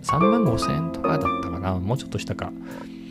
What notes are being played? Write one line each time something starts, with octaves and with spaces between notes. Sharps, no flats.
C#6
E4 A4 C5 D6
D#6
C#4 F4 A#4 C#5 D#6
D6